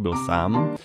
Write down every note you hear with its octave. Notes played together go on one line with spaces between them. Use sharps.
C3 A#5 D6
D#3 G3 A#3 D4 A5 C6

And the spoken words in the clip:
byl sám